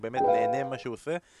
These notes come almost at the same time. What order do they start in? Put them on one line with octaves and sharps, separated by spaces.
G5 G#4 B4 F5